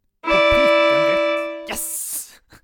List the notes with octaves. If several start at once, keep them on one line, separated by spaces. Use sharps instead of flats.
E4 D5